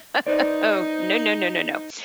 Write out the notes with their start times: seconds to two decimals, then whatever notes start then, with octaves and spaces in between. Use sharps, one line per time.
0.27 D#4 B4 C5 D5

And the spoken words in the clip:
oh, no, no, no, no, no.